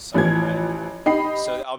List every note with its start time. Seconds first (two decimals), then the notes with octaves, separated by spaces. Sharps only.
0.14 A1 E3 F3 G#6
1.06 D#4 G4 D#5 B5 C7